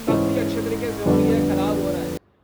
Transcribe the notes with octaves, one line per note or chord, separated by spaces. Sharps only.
G#2 E3 G#3 C#4 E4
F2 D3 G3 B3 D4